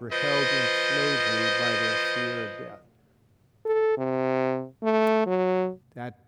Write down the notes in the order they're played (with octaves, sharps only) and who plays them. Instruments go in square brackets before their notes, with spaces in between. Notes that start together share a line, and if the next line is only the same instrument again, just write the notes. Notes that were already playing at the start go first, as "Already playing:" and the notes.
[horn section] F3 B4 C5 D#5
[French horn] A4
C3
A3
F#3